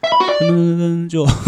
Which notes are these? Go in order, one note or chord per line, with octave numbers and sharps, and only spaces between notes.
E5
B5
F#4
D5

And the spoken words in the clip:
噔噔噔噔就